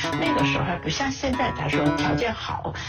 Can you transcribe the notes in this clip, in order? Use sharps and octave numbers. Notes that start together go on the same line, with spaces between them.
E3
D3
B2
C#3
B2
D3
E3
D3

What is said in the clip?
那个时候不像现在，他说条件好，